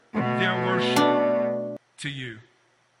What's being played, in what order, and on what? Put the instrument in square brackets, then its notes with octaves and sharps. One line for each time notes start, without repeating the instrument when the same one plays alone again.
[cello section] B2 A3
[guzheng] D4